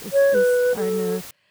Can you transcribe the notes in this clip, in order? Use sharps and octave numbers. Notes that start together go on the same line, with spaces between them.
C#5
B4
A4